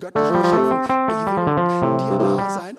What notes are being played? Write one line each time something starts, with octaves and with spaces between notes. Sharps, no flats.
D3 A3
F3
G3
F3
C3 A3
C4
C4
A3
G3
F3
D3
F3
A2 C3
G2
A2
G2
G3